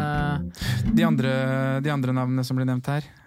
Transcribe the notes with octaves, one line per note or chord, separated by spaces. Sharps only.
E2 F3
G2 B2
A3 A#3